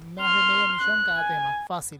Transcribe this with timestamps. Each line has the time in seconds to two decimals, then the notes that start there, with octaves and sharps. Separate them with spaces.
0.21 C6 F6
0.80 F#6
1.17 G#5